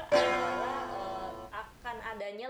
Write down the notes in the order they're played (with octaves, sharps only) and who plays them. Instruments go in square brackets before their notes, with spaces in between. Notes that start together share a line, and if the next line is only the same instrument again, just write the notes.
[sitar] A2 B3 F4 [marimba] D5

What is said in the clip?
adalah eh, akan adanya